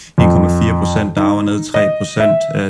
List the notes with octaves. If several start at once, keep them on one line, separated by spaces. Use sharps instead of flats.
F2
D#4
D#5
E5